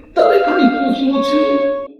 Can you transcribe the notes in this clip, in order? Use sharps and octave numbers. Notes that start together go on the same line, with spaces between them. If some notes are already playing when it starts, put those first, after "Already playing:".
F5
C#5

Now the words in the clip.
誰かにこの気持ち